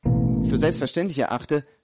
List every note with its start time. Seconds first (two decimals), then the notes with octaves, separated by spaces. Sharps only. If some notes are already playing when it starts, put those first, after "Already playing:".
0.06 A1 B2 E3 A#3